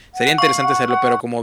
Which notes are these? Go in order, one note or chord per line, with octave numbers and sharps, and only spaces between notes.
F#5
F5 C#6
F#5
F#5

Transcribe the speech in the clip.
Sería interesante hacerlo, pero como